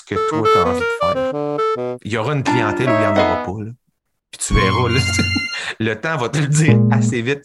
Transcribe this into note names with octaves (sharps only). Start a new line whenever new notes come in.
A4
D#3
A4
B3
A#4
D5
C4
D3
A4
B2
G3 D4 F4 A#5
D#4 C#5 E5
B3 G#4 D#5 F#5
F#2 A#2 C6 C#6
F6 C7
A#2 G#3 A#3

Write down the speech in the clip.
que toi, tu as envie de faire. Il y aura une clientèle où il n'y en aura pas. Puis tu verras, le temps va te le dire assez vite